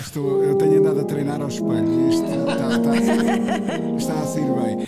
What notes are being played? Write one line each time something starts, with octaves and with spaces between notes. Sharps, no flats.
F2 C#3 G3 G4
A#2 F3 G#3 G#4
E2 E3 G#3 E4
A#2 F3 G#3 C#4
A#3
G#2 G3
E2 E3 G#3 A#3
C4
A#2 G#3 C4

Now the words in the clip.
Estou, eu tenho andado a treinar ao espelho. Isto está, está, está a sair bem.